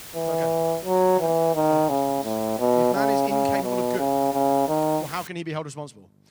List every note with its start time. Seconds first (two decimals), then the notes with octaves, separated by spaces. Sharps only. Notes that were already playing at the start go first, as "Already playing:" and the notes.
0.15 E3
0.85 F#3
1.20 E3
1.55 D#3
1.89 C#3
2.24 A2
2.59 B2
2.94 C#3
3.29 C#3
3.64 B2
3.98 C#3
4.33 C#3
4.68 D#3